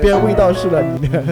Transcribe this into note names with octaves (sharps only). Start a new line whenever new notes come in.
A#2 F#3 F#5
E5
D#5
C#5
E3 E5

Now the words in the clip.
就变卫道士了，你这。